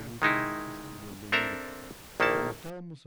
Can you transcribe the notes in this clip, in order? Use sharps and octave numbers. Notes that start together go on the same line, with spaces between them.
D#3 G#3 D#4 E4
C4 D4 A4 A#4 E5 A#5
A#1 D#3 A#3 E4 A4 A5